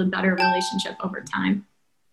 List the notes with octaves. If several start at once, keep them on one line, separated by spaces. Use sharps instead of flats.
G5 A5 G6